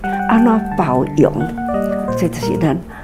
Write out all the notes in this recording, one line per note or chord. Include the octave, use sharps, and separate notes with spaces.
G3 F#5
G5
F#5
A5
G3 G5
D3 A5
D3
A#3 F#5
F#5
D5
G3 D#5
D5
A#2 C5
G3 A#4